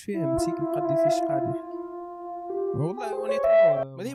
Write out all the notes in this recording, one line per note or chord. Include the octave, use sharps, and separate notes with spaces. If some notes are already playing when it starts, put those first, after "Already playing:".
E4
F4
E4
F4
E4
E4
F4
E4
F4
G4
G#4
C5
C#5
E5
G5